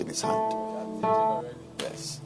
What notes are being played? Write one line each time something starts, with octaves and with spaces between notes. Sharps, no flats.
A3
A3